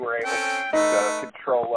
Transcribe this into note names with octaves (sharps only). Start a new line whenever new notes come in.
C4 C#4 A4 G5
A3 D#4 B4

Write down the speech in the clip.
were able to use to control